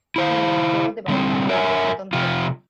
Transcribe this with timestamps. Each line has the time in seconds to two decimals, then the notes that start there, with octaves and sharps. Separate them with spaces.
0.16 E4 C5 F5
1.08 D3 G3 B3 C4
1.49 A#4 C#5 E5 G5 G#5
2.13 C3 F3 F4